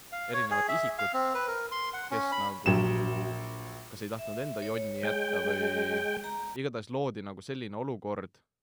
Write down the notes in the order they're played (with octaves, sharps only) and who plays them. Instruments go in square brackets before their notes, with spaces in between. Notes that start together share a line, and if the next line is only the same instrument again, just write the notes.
[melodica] F5
C#5
G#4
E5
F5
C4
B4
A#4
C6
F#5
C#4
B5
[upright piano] A#1 F#3 E7
[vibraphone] E5
C#5
[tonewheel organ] G#3 G5
[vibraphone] A#5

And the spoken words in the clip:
erinevat isikut, kes nagu kas ei tahtnud enda jonni jätta või igatahes loodi nagu selline olukord,